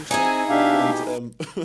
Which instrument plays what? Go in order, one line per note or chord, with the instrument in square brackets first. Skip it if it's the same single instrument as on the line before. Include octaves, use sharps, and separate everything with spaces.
[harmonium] C4 [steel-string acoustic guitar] D#4 E4 G#4 [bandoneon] G#5
[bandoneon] B2 G4 [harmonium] D4 E5 F5